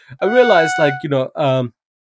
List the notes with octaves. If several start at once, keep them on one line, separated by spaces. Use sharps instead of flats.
F#5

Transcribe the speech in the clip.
i realized like you know um